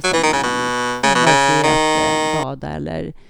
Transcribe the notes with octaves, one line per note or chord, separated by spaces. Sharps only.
F#3
E3
D#3
C#3
B2
C#3
B2
C#3
D#3